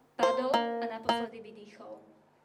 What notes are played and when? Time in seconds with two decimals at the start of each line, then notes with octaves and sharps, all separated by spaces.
0.23 C5
0.54 A#3
1.09 A#3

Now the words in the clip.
padol a naposledy vydýchol.